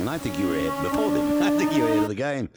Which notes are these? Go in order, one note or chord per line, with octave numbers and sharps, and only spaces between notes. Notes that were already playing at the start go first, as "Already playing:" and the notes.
C#4
D4
D#4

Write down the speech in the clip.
And I think you were ahead before them. I think you were ahead of the game.